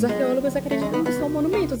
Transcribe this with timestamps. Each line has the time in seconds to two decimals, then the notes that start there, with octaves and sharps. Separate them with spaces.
0.09 F#3 G#3 B3 D4 F4 A4
0.45 D3 F#3 B3
0.71 A3
0.81 D#3 G3 G#3 C4 D#4
0.94 B3
1.06 B3
1.17 C#4 F#4 A#4
1.53 A#3 B3 D4 F4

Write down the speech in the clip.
Sim. arqueólogos acreditam que são monumentos,